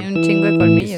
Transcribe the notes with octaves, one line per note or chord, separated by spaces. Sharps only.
E3 E6
A2 E6